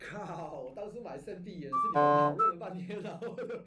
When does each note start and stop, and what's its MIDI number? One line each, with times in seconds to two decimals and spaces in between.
1.73 1.94 86
1.95 2.30 50
1.95 2.27 84
2.39 2.49 88